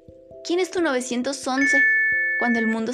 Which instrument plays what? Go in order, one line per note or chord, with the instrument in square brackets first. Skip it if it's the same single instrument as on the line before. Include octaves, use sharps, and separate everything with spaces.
[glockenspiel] A6 C#7